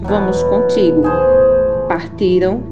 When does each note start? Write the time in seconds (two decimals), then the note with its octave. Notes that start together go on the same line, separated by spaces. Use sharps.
0.04 B2 F#3
1.03 F3 G#4 C5